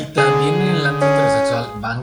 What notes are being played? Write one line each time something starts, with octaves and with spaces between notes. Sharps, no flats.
D3 G#4
C#4